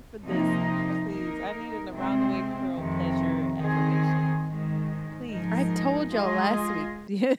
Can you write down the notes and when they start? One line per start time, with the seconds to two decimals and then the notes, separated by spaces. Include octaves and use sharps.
0.23 C3 F3 A#3 D#4
1.07 A#3 D#4 A#4
1.91 C3 G#3 C4
2.75 F2 C3 D#3
3.60 D#3 C4 G#4
4.45 G#2 D#3 G#3
5.29 G#2 F3 G#3 D#4 A#4
6.13 G#3 F4 G#4 D#5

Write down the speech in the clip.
for this. Please, I need an around the way curl pleasure affirmation. Please. I told y'all last week. It's